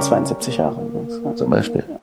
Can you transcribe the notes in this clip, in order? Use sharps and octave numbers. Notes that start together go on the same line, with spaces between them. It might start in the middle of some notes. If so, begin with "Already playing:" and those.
Already playing: C#3 G3 C#4 G4 A#4 C#5
A#3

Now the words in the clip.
72 Jahre übrigens. Ja. Zum Beispiel.